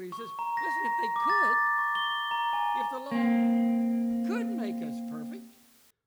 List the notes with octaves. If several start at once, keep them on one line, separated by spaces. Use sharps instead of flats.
C#6
A#5
A#6
A#5
D6
A6
C#6
G7
A#5
G#5
A#3 C4